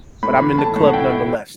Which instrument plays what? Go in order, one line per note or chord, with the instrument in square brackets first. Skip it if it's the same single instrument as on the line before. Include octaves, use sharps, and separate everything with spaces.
[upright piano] A2 [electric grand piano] B5
[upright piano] E3
[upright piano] A2 [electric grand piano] A5
[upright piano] A2
[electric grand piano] F#5
[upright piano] E4 [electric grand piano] G5
[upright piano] E4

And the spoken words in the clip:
but I'm in the club nonetheless.